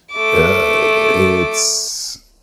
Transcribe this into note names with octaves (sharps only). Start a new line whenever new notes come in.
A3 D6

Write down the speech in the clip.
uh, it's